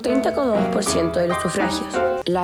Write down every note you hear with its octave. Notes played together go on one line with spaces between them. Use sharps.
A3 B3
C3 F#3 A#3
E2 C#3 D6
D#5 G5 C6 D6
G3 D#4 C#5 G#5 A#5 F#6
C4 F#4 G4 A4 C5 F5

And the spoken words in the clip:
30,2% de los sufragios. La